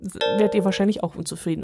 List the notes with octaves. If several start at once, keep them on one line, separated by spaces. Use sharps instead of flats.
A#4 C5 D5 A5